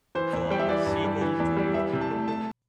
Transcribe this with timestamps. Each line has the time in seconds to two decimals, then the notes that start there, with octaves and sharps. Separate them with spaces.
0.15 E3 C5
0.33 E2
0.51 G3 G5
0.60 E5
0.69 E3 D5
0.86 G2
1.05 G3
1.21 E3
1.40 E2
1.57 G3
1.74 E3 E5
1.93 C3
2.01 A5
2.10 A3
2.28 A3 A5